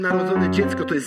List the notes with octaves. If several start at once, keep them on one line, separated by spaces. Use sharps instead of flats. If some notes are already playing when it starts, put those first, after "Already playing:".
F#3
F#2
C4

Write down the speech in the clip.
narodzone dziecko, to jest